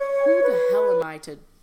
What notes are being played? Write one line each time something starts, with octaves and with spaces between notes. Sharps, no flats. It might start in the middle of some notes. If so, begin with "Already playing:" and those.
Already playing: C#5
B4